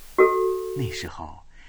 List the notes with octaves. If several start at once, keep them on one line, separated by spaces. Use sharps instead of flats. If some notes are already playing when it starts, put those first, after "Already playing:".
F#4 A4